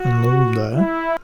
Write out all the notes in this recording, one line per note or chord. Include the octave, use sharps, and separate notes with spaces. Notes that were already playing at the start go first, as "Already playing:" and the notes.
Already playing: F#4
E4